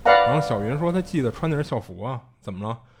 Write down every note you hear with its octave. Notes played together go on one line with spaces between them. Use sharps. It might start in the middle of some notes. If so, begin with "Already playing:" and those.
B4 D5 F5 F#5 A#5